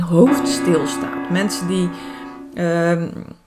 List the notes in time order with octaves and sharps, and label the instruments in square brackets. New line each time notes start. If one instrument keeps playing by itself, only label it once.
[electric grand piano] F2 B2 [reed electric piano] C#4 F4 D5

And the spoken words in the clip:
hoofd stilstaat. Mensen die. Uh,